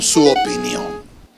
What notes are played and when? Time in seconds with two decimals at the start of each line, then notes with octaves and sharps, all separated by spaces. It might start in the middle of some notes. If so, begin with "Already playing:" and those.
0.15 A4
0.25 B4
0.36 F#5
0.46 G#4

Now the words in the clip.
su opinión.